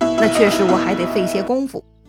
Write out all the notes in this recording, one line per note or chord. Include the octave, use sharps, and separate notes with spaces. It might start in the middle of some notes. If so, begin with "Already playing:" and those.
B2 E4 E5
E4 E5
B1
D#4 D#5
B1 E4 E5
B2 E4 E5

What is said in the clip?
那确实我还得费些功夫。